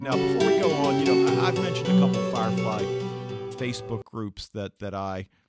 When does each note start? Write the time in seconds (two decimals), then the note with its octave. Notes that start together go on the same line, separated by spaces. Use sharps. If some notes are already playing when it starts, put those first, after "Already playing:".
Already playing: C#3
0.12 G3 F#4 A4
0.40 G3 E4 G4
0.63 F#4 A4
0.70 C#3
0.84 E4 G4
0.99 C#3
1.06 F#4 A4
1.27 B2 G4 B4
1.56 B2 A4 C#5
1.85 F#3 G4 B4
2.13 F#3 A4 C#5
2.35 G4 B4
2.43 B2
2.57 A4 C#5
2.72 B2
2.79 G4 B4
3.00 G3
3.29 A2
3.58 A2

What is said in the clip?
Now, before we go on, you know, I- I've mentioned a couple Firefly Facebook groups that, that I,